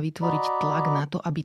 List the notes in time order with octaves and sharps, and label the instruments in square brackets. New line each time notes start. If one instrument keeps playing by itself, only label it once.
[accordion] F#4 D5 D#5 A#5 B5 D6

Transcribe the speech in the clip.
vytvoriť tlak na to, aby